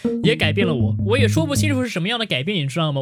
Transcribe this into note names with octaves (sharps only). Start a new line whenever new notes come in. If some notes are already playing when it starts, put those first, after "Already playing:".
A#3
D#3
G#2
A#3
G#2
G#2
G#2
D#3
G#2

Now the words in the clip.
也改变了我。我也说不清楚是什么样的改变，你知道吗？